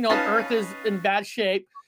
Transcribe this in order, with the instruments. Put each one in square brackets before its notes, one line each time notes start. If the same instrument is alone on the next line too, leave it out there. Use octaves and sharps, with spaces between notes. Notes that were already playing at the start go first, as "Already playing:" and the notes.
[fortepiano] C#4 D#4 B4 F5 A5